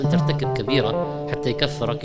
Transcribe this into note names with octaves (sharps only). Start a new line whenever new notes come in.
D3
F3
D3
C3
C3
D3
F3
D3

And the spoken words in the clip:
أن ترتكب كبيرة حتى يكفرك